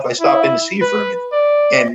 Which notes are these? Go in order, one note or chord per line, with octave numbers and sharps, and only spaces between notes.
E4
B4
D5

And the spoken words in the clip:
if I stop in to see you for a minute?" And